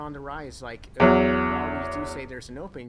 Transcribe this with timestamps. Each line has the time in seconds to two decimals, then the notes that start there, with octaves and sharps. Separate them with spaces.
1.00 E2 F#3